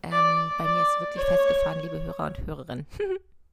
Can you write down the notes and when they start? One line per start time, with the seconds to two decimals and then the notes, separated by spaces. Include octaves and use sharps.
0.12 D5
0.64 D5
1.17 C#5